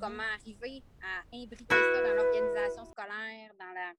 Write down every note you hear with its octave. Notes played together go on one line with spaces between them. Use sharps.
E4 F#4 B4